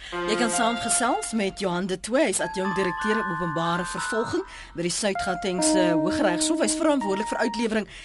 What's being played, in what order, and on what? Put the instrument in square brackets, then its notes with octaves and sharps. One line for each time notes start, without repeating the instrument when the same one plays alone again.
[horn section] F3
F5
[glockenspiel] A5 G#6
A5 C6 D6 D#6 A6
C6 D6 F#6 G6 A6
D#6 G6
A#5 B5 E6 F#6
[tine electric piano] F5
D#4
A#5